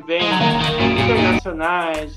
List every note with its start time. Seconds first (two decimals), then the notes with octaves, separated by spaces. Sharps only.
0.21 G#3
0.31 F#3
0.41 D#3 A#3
0.61 D#3
0.79 F#2 A#2
0.98 A#2
1.17 A#2 D#4